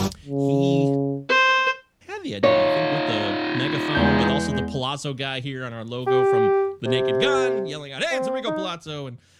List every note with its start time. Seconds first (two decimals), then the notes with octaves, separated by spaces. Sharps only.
0.25 C#3
1.29 C5
2.44 D#4 F4 C#5
3.95 E2 G#3 G6
6.07 G4
6.85 C3
8.11 C4
8.47 D#4